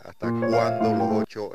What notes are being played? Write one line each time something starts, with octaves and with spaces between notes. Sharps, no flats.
A#2
C#5
A#3 F5
E5
A2 F5
G5
A3